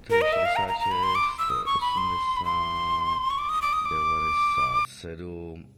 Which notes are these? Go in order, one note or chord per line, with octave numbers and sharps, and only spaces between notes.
A#4
D#5
E5
F5
A#5
A#5
A#5
B5
C6
D6
E6
D#6
C#6
B5
C6
B5
C6
C#6
D6
D#6
D6
D#6
D6